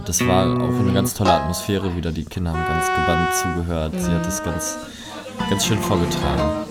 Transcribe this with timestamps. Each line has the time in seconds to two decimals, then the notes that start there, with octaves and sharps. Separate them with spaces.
0.21 B2
1.25 C5 D#5 E5 G#5
2.55 F#4
4.03 D#4
5.40 C2 F#3 A3 A5 B5
5.63 C#3 F3
5.83 C6
6.04 D3 G3 B3
6.21 B1 G#5
6.38 C3 A3 D#4 C6 D#6